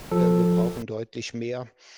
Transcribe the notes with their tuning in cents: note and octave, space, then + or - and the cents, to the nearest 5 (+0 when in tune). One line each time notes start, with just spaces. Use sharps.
F3 +20 A4 +0